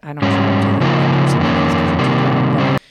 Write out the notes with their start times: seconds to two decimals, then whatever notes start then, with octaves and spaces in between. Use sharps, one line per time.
0.22 G#2 G3 C#4
0.80 C#3 F3 A#3 D#4
1.39 F2 D#3 A#3 C#4
1.98 C3 D#3 G3 A#3
2.58 C#3 G3 C4